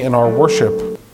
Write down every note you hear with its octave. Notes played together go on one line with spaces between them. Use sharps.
F#3 G3 A3 A#3 D4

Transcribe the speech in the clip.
in our worship.